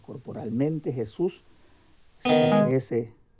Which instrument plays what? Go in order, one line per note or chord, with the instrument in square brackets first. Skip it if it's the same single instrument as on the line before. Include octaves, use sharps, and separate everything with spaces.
[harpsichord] D#3 B3
[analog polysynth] G#3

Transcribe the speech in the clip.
corporalmente Jesús se aparece